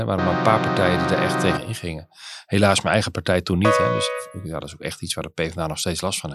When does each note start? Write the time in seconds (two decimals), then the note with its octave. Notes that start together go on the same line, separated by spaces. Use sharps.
0.18 C3 D#3 F3 F#3 D#4 G4
3.65 B4 C#5 D#5 C#6 D#6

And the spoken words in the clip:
Er waren maar een paar partijen die daar echt tegen ingingen. Helaas mijn eigen partij toen niet. Hè. Dus ik, ja, dat is ook echt iets waar de PvdA nog steeds last van